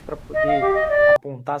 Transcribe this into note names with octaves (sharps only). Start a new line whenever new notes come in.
D#5
F5
G4
D#5
D5